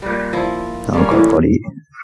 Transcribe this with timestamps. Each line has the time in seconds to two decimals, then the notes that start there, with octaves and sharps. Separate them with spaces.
0.02 A#2 G3
0.33 F3 E4
0.93 G3 A#3 C#4
1.10 A2 E3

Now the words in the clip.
なんかやっぱり、